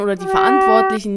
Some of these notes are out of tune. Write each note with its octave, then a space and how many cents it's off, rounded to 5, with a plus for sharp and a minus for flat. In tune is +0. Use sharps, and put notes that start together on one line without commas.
G4 -40